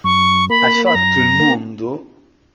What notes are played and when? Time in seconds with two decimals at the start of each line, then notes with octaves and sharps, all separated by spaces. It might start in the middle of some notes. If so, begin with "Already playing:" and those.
0.04 F#2 C#6
0.50 A#3 B5
0.85 B5
0.95 F#2 A#5
1.40 A#3